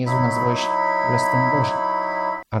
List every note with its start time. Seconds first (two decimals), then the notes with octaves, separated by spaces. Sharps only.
0.06 F#3 D#4 E4 B5